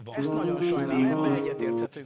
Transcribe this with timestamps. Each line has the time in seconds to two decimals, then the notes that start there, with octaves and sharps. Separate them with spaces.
0.17 C#3
0.26 D#3
0.42 F3
0.60 F3
0.76 C#3
0.92 C3
1.10 D#3
1.25 C#3
1.59 A#2